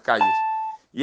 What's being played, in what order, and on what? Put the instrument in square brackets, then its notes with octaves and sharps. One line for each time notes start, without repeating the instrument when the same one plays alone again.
[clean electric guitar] A5